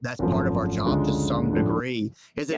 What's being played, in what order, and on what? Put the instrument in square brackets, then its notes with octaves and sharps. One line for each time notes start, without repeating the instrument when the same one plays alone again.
[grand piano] G#1 F#2 F3 A3
D2 C#3 G#3 D4 F4
A2 F3 A3 D4